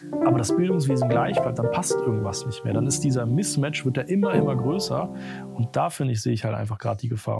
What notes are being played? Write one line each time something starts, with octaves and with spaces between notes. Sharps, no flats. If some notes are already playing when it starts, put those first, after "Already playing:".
Already playing: D3 F3
D4
E4
D4 F4
E4 G4
G4 A#4
A4 C5
E5
D2 C3 E3 A#4 D5
F5
C5 E5
A#4 D5
G4 A#4
D2 D3 F3
A#4
C2 C3 F3 F4 A4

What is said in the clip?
aber das Bildungswesen gleich bleibt, dann passt irgendwas nicht mehr. Dann ist dieser Mismatch, wird der immer, immer größer. Und da, finde ich, sehe ich halt einfach gerade die Gefahr.